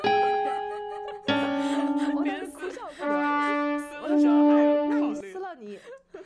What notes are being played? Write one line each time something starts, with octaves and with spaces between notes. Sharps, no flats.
G#4 G5
C#4 D4 G5
D4
D4